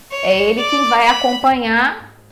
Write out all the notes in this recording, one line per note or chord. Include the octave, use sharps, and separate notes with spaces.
C#5
D5
B5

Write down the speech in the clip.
é ele quem vai acompanhar.